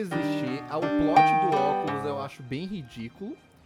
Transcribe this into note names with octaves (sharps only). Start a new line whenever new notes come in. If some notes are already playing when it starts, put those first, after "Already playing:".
D#3 G3 D4
B2
G3 D4
D#3 G5
G3 B3
G#2